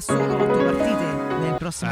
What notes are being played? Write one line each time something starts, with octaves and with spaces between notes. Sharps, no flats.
C#3 G#3 B3 C#4 C#5
G#3 G#4
F#4
G#3 G#4
B3 B4
C#4 C#5
C#4 C#5
D#4 D#5
F#4 F#5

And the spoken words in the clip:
solo otto partite nel prossimo